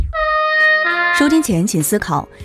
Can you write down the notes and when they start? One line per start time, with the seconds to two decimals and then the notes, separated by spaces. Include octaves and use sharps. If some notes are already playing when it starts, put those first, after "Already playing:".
0.15 D#5
0.85 F4